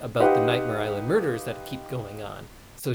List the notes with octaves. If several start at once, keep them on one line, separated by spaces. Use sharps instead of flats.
D#4 G4 B4 C5 F5 F#5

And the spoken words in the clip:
about the Nightmare Island murders that keep going on. So